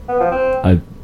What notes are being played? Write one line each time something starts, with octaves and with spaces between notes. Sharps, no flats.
B3
F3
C4